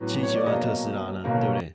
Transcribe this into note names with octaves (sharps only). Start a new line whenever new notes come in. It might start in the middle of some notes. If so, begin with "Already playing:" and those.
Already playing: A1 A2 F#3 B3
C#5
D5
B1 B2 F#3 A#3 D#5
B1 B2 F#3 A#3